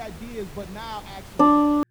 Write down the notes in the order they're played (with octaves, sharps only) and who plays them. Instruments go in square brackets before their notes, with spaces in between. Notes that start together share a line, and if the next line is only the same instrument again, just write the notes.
[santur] D4